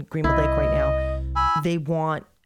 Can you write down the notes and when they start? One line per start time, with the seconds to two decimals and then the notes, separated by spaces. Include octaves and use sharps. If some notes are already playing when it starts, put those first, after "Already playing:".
0.24 C2 E4 D#5
1.36 G#5 B5 E6